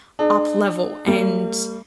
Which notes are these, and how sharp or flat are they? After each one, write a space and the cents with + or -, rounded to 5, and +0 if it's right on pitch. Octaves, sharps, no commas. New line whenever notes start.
D4 +40 G#4 +30
G3 +0 A#3 -45